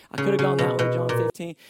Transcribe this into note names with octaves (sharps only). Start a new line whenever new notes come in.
C#3
C#3
B2
B2
A#2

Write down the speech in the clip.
I could have gone that way, John 15.